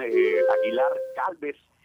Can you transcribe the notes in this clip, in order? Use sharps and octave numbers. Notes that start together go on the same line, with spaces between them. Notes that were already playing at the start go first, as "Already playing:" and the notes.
F#4
A4
C5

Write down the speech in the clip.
eh, Aguilar Calves,